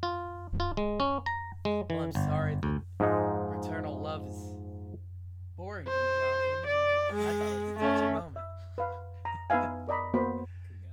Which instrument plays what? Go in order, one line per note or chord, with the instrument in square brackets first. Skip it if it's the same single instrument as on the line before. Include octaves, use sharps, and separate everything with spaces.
[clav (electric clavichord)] F4
F4
G#3
C#4
A#5
G#3
E3
G1
D2
G#2 F3 G#3 D#4
[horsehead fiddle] C5
D5
G#3
A3 C#4
[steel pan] E5
B4 F5
A#5
B3 D#4 B4 E5 F5 G#5
A#4 D5 D#5 A#5 B5
A#3 B3 F#4 C5 B5